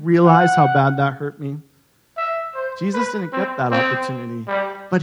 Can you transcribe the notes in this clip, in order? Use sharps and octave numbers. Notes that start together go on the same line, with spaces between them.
F#5
E5
C5
B4
C4
C4
G3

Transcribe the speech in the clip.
realize how bad that hurt me? Jesus didn't get that opportunity, but